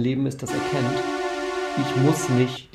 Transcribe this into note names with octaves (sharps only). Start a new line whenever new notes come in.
D4 F4 F#4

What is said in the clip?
Leben ist, das erkennt, ich muss nicht